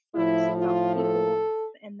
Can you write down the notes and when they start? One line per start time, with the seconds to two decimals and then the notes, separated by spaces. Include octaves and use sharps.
0.16 A2 F3 E4
0.57 F4
0.96 A4